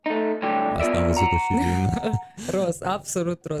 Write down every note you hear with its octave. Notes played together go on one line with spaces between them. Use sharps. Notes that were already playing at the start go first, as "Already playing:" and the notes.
A3 D#4
C2 A2 D3 F#3 G3 G4
B3 F4 A#4 D5 E5
F#5 A#5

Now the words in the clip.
Asta am văzut-o și din... roz, absolut roz.